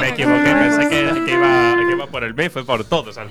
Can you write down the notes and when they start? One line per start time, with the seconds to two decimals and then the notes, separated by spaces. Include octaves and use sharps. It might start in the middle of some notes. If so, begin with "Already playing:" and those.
0.23 D4
0.89 E4
1.29 F4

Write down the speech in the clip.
Me equivoqué, pensé que, que iba, que iba por el B, fue por todos al